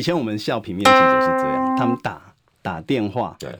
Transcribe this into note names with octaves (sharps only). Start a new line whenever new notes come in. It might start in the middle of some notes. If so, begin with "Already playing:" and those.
C4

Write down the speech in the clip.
前我们校平面记者是这样，他们打打电话对。